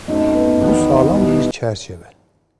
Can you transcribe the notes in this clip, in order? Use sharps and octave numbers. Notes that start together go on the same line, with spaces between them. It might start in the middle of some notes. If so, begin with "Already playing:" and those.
F#2 F#3 A3 C4 D#4 D#5
B3 B4
E2 D#3 F#3 B3 D#4
B2 G3 B3 E4 G4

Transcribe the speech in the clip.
Bu sağlam bir çerçeve.